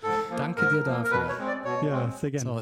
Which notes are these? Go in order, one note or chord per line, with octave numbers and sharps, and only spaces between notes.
G#2 A4
F3 A#3
G#2 A#4
F3 A#3
A#4
B2 B4
C#5
G#3 C4
D5
B2 C#5
G#3 C4